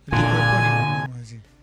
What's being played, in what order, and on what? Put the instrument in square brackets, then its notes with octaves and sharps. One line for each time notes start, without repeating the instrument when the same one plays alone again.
[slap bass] A#2 D3 [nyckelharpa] G#5